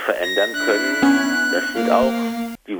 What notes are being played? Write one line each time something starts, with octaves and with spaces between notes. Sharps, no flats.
A#6
D4 E4 F#6
B3 C#4 G#6
A#3 F5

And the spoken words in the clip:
verändern können. Das sind auch die